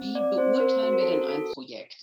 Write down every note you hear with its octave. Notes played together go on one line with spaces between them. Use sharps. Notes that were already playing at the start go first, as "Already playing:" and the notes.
Already playing: C4
D5
C4 C5
C5
A#4
F#4 C5
A#4
A4
A#4
A4